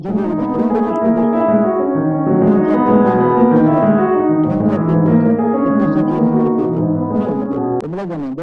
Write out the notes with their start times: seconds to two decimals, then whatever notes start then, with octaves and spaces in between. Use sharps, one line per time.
0.08 G#3
0.23 D#4
0.38 B3
0.54 A#3
0.70 G#4
0.86 E4
1.01 A#3
1.17 G#4
1.33 E4
1.48 G#3
1.64 F#4
1.79 C#4
1.95 D#3
2.11 C#4
2.26 F#3
2.42 G#3
2.57 D#4
2.74 B3
2.88 G#3
3.04 B2
3.20 B3
3.36 A#3
3.51 D#3
3.66 E4
3.82 G#3
3.98 F#4
4.14 D#4
4.29 D#3
4.45 G#2
4.60 G#3
4.77 E3
4.92 G#2
5.07 A#3
5.23 A#3
5.39 G#4
5.54 C#4
5.70 G#3
5.86 D#3
6.01 B3
6.16 A#3
6.32 F#4
6.47 D#4
6.63 E3
6.78 G#2
6.95 B3
7.10 G#3
7.25 G#4
7.41 C#4
7.56 B2